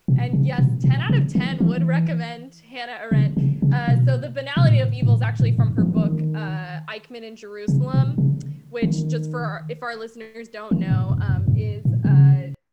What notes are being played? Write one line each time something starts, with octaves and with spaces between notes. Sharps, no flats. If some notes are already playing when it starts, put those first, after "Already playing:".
B2
C#3
B2
B2
C#3
D#3
E3
C#3
C#3
C#3
B2
B2
A2
A2
A2
G#2
E3
D#3
C#3
B2
C#3
D#3
D#3
G#2
F#2
F#2
G#2
A2
C#3